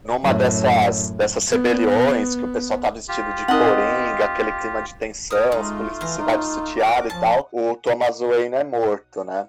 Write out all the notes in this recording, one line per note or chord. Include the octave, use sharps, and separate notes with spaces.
F#2 A2
B3
F4 G4
C4 D#4 A#4 D#5 F#5
A#2 A#4 D#6 F6
G#3 A3 D#4 F4
E3 F5 A#5
D#4
F#4 A#4 D6
F3 C#4 A5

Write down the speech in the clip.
Numa dessas, dessas rebeliões que o pessoal tá vestido de cor Coringa, aquele clima de tensão, cidade sitiada e tal, o Thomas Wayne é morto, né?